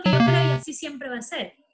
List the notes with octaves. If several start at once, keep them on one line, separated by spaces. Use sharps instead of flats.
F#3
C3
A#3
C3